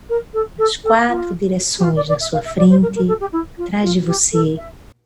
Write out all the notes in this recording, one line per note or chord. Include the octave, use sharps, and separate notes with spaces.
A#4
A4
A4
A4
F4
G4
F4
D5
D5
E5
F5
E5
D5
C5
A#4
A#4
A4
G4
E4
F4
F4
G4
A4
E5